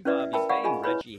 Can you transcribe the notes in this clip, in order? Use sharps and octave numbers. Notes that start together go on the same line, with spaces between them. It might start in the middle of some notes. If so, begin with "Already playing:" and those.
C#4 E4 B4 D5 E5
E5
A#4 E5 G5 A5 B5
D5 F5 F#5 B5 C#6
F4 G#4 D#5 G#5 B5
E4 B4 C#5 B5